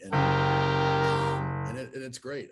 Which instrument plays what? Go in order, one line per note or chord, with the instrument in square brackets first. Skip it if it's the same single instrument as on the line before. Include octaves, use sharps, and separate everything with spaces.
[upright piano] F#1 [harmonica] G4 A#4 G5